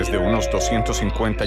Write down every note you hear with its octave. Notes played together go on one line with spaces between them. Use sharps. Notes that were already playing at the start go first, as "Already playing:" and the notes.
Already playing: F4
D#5
C#5 F5
D#5
D#5
F#4 F5